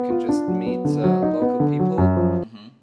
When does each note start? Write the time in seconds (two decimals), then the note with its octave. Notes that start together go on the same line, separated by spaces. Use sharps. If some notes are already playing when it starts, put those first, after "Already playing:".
Already playing: B3
0.10 F4
0.29 D4
0.48 F#3
0.67 B3
0.85 D3
1.04 F#3
1.23 D#4
1.42 B3
1.60 D3
1.79 F#3
1.98 F#2
2.17 F3